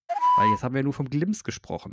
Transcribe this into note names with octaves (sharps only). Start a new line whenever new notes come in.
F5
G#5
B5